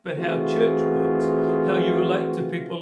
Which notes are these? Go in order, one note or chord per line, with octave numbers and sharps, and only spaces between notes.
E3 A3 C4 F4 F#4 G#4